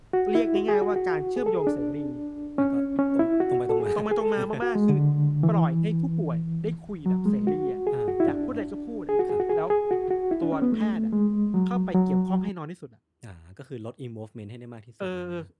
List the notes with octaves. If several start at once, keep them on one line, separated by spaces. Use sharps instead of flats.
F#4
E4
F#4
G#4
F#4
F#4
G#4
A4
G#4
D4
C#4
C#4
E4
F#4
A4
G#4
G#4
A4
F#4
G#3
D3
E3
F#3
G#3
F#4
G#4
F#4
E4
D4
G#4
F#4
G#4
F#4
G#4
G#4
F#4
F#4
E4
D4
C#4
B3
A3
G#3
F#3
F#3